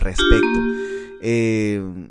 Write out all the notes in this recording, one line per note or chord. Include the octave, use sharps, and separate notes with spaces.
D4 F4 G4
A#3